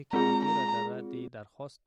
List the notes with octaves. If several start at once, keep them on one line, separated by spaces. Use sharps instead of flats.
G#3 C4 F4 G#4 A#5
A#5